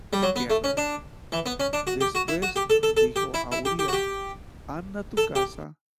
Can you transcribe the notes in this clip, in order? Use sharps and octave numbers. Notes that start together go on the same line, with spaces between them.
G3
F#3
B3
A3
C#4
D4
E3
B3
C#4
D4
F#4
G4
F#4
E4
F#4
G4
A4
A4
A4
G4
E4
E4
G4
G4
F#4
G4
A4
G4